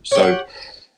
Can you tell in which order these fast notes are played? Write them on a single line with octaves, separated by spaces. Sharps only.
C#5 G4 D#5 F#5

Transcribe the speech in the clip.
So